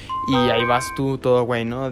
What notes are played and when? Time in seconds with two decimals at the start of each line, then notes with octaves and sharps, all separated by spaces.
0.09 C6
0.32 B4 G5 A#5 D#6 G6
0.60 C6 G6 C#7 D7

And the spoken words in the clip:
Y ahí vas tú todo güey, ¿no?